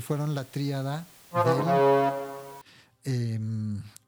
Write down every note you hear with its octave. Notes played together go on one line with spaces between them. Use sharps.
F3
E3
G#2
C#3